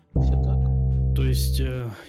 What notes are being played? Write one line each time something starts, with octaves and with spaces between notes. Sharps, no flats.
C2 C3